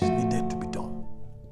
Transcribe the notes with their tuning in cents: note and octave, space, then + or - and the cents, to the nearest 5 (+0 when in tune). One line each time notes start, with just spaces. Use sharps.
F3 +0 A3 +15 F#4 -15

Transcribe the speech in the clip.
is needed to be done.